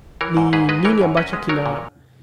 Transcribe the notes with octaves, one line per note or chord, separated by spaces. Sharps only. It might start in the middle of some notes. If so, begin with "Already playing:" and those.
E3 A#4 C#5
G#2
G#2 G#4 B4
G#3 B4 D#5
E3 A#4 C#5
F#2
C#4 B4 D#5
G#3
F#3 A#4 C#5
A#2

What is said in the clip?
ni nini ambacho kina